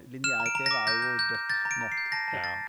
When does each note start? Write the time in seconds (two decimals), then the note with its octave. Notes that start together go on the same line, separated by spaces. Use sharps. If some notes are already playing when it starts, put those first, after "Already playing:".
0.24 F6 E7
0.40 A#5
0.46 D7
0.55 A#5
0.66 D6 A#6
0.87 G6 A#6
1.02 G6
1.19 G6
1.35 G6
1.50 G6 A6
1.65 A#5
1.71 D7
1.81 A#5
1.92 C7
1.97 G6
2.12 A5 A#6
2.28 A5
2.44 A5 A6